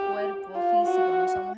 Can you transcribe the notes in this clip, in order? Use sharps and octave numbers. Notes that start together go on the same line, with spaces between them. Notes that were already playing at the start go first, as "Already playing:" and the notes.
Already playing: G4
F4
F#4